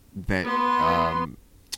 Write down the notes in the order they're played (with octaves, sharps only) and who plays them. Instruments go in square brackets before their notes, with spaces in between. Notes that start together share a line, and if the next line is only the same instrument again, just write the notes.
[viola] B3 C6